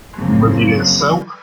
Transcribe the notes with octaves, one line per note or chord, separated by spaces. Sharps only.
F#2 C#3 F3 F#3 A#3 C4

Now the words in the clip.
de uma direção